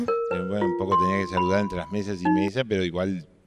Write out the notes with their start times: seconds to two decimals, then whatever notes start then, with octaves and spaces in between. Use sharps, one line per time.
0.08 A#4
0.31 B4
0.61 F4
0.92 C6
1.37 B5
2.25 D#4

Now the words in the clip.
Eh, bueno, un poco tenía que saludar entre las mesas y mesas, pero igual